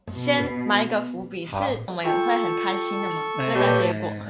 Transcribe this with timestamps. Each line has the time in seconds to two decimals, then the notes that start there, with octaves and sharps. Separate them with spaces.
0.13 B2
2.04 F4 A4 G5 C#6
3.55 G4 B4 C#5 A5